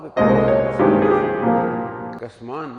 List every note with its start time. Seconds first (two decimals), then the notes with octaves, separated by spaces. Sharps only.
0.16 C2 A#2 G#3 C4 D#5
0.48 C#5
0.79 G2 D#3 G#3 C4 G4
1.02 G#4
1.11 G4
1.42 A#2 F3 A#3